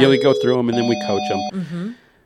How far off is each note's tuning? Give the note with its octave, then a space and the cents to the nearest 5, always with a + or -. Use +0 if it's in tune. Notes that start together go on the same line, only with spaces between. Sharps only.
G#4 +20 B4 +0
G#3 -5 D5 +40 F#5 +0